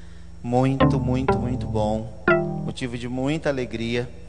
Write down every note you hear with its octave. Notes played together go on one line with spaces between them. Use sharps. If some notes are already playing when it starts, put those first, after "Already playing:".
D#2 B2 D3 A3 C4
C#2 A2 C3 G3
D#3 G3 F4 E5